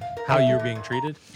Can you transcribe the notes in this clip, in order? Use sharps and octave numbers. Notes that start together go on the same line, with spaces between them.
F5
A#4
E5
A3
E3
A#2
A#5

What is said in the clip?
How you're being treated?